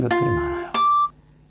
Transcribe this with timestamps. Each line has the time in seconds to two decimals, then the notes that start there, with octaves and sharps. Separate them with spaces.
0.11 F4
0.74 D6